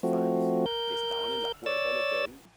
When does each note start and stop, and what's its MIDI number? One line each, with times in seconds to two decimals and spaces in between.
0.03 0.66 53
0.03 0.66 57
0.03 0.66 60
0.03 0.66 66
0.66 1.52 70
0.66 1.52 91
1.66 2.25 73
1.66 2.25 74
1.66 2.25 88
1.66 2.25 93